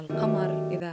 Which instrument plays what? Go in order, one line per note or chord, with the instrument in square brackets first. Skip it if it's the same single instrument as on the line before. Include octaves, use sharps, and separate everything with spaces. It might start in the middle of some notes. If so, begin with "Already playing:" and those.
[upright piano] D#3 F#3 B3 [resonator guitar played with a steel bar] G3 A3